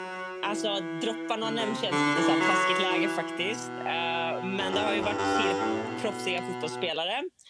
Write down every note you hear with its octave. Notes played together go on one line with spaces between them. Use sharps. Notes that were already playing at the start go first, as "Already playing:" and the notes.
Already playing: F#3
E3
D3
C3
D3
E3
F#3
E3
B2
F#2
G2
A2
G2
G2
G2
A2
B2
B2